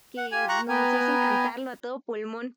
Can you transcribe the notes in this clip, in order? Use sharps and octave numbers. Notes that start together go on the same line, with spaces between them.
F#5
F4 G4 G#5
A#5 C#6 F#6
B3 B4 G5 G#5 A#5